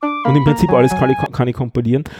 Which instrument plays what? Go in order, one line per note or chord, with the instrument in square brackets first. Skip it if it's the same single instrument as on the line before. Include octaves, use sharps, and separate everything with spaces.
[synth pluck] D4 [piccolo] D6
[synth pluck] A#3 [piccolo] B5
[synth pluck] A#3 [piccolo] A#5
[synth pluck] F#3 [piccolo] G#5
[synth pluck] F#3